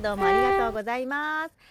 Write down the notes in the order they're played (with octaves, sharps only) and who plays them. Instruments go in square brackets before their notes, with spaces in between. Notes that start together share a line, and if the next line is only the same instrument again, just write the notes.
[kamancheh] G4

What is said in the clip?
どうもありがとうございます。